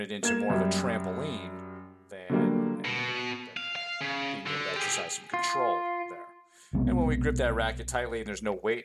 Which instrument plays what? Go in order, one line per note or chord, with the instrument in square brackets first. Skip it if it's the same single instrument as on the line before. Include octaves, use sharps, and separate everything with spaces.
[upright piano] A#3 G#6 E7
F#2 G3
D3 F#3 G3 A#3
[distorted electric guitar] B2
F5
F5
C#3
D3
G4 G#4
[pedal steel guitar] F4
[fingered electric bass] B1 C3 G#3 B3